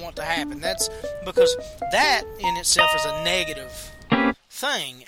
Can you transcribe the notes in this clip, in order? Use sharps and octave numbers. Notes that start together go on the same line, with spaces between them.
D5
D4
E5
A4
D5
B4
D#5
F5
G4
A4
A#5
D#5 A#5
A#3 C4 C#4 G4 B4